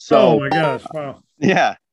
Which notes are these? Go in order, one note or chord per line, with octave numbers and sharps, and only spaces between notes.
D5
G4
A#4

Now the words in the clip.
So oh my gosh, wow, yeah.